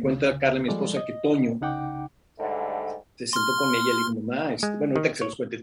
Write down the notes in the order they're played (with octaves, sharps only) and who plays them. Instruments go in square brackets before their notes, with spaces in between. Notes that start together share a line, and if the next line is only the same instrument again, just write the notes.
[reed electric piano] D2 C#3
F3 G3 G#3 A4 D5
D#5
C2 C#3 D#4 F#5 G5 D6
[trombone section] G#2 D3 G3 A3
[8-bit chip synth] C6 F6
[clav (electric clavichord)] G#3
D#3
C#5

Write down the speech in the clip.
cuenta Carla, mi esposa, que Toño se sentó con ella y le dijo, mamá, este, bueno, ahorita que se los cuente